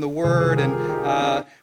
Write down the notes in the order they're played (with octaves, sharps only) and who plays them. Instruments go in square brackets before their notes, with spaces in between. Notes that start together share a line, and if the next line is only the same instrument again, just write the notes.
[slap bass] C3 D#3 G3 [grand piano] G#4 C5
[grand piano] F4 G#4
G4 A#4
F4 G#4
D#4 G4
D4 F4
C4 D#4